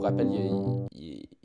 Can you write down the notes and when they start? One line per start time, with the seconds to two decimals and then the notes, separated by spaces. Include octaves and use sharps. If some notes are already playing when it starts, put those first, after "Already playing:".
Already playing: G2
0.08 C3
0.22 C4
0.37 A2
0.52 G3
0.66 B2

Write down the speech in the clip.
rappelle, il,